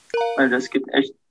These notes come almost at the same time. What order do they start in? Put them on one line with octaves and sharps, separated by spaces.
A#4 A#5 F5